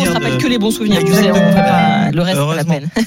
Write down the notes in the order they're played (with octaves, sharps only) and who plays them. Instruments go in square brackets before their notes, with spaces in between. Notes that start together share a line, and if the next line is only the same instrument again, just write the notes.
[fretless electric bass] B3 [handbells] F4
[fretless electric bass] D4
B3
D4
[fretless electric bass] F3 [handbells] G4
[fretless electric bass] G#3 [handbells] D#5
[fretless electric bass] G#3 [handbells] D5
[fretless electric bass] F3 [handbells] G5
[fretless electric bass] G#3 [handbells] F5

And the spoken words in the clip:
nous, on se rappelle de- que les bons souvenirs. Tu sais, Exactement. on fait Bah, pas le reste, pas la peine.